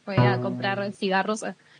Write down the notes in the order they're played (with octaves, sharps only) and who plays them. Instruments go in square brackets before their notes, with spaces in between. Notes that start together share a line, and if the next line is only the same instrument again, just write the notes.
[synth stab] B2